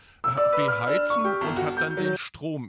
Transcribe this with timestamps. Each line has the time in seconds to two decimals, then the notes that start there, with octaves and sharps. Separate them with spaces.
0.24 E6
0.37 D5
0.53 B4
0.68 F6
0.88 D4
1.10 C#6
1.24 G4
1.41 G1
1.57 F#4
1.77 G6
1.97 F#3